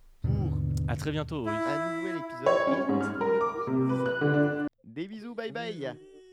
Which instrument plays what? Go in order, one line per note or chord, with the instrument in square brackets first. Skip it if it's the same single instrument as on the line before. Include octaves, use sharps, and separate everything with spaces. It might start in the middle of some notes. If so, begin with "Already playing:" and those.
[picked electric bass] D#2 G#2 B2 D3
[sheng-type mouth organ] E4
[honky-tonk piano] C#5
C#4
G#2
F6
A#4
D6
C3
B4
F#6
D3
D4